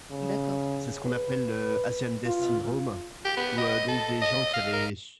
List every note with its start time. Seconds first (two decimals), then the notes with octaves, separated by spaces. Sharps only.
0.11 C#3
1.06 B4
2.25 F4
3.25 G4
3.36 B3
3.58 D#5
3.88 A4
4.21 D#5
4.53 F5
4.73 A#4